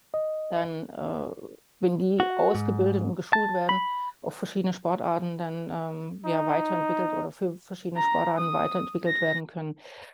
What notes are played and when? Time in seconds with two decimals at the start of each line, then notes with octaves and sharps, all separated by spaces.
0.14 D#5
2.20 F#4
2.55 G#2
3.33 A5
3.69 B5
6.26 D#4
7.97 A#5
8.39 D#6
9.07 A#6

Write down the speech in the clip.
dann, äh, wenn die ausgebildet und geschult werden, auf verschiedene Sportarten dann ähm, ja weiterentwickelt oder für verschiedene Sportarten weiterentwickelt werden können.